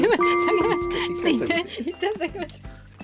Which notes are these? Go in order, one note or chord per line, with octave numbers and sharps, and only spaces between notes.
F4 D6 C7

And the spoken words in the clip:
げま下げましょう。一旦下げましょ